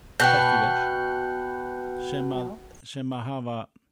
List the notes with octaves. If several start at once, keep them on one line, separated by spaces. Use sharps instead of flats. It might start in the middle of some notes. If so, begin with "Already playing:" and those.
B2 G5 F#6 G6